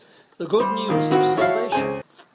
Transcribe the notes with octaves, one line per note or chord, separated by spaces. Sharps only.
G3 C5
A#2 D#3 A#3
A2 C4 F#4
E4 F#4 A4 C#5 F5
C#2 C4 G#4 G#5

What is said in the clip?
The good news of salvation